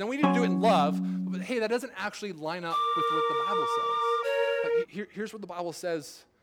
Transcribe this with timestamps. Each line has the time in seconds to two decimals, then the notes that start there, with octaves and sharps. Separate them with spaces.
0.23 F#3 C#4 G#5 C6
2.71 A#4 D6
4.24 C#5